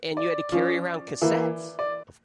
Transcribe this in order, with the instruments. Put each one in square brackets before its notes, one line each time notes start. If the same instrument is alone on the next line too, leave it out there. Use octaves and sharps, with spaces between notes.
[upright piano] D5
F3 C#4 F4
E3 A#3 E4
D5